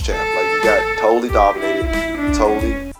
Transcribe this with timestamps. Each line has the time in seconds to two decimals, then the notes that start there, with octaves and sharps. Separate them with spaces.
0.13 A4
1.30 G4
1.59 E4
1.87 E4
2.18 D4
2.46 C#4